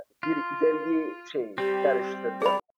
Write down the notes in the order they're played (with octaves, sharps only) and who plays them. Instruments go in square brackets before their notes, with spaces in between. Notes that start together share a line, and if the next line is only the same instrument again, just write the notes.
[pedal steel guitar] F4
[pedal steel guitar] G3 C4 [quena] G4
[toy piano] G#4 B5 [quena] D5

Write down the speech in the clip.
bir iki dergi şey karıştırdım.